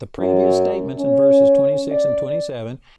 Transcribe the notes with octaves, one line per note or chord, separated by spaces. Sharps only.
F#2
C#4
D5